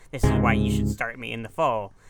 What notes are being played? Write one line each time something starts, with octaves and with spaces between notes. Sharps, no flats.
C#2 G#2 C3 G#3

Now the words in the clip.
This is why you should start me in the fall."